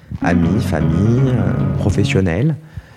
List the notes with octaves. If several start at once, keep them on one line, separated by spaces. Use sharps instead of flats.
C#4
B3
F#2 C#3 A#3
G#3
C#2 C#3 G#3
G#3
A#3
C#2 C#4
B2 B3
A#3
G#3
F#2 C#3
C#3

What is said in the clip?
amis, famille, euh, professionnels,